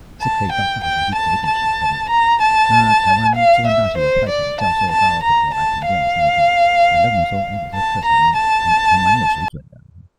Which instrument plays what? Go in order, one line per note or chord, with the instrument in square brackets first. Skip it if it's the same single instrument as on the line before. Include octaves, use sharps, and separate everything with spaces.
[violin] A5
G5
G5
A5
A5
A#5
A5
F5
E5
C5
D5
A5
A5
A#5
A5
F5
A5
A#5
A5